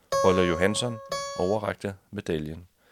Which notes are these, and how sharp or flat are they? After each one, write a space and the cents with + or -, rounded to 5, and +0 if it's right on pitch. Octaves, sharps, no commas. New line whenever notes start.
C#5 -20
C#5 +15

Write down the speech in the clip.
Olle Johansson, overrakte medaljen.